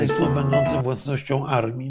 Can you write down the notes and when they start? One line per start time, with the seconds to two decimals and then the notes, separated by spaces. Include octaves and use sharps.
0.09 A4
0.23 E2
0.53 E5
0.65 E2